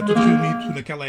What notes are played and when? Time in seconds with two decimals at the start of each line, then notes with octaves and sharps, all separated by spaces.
0.01 G#3
0.08 G#4
0.15 A#3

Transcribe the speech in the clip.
tudo reunido naquela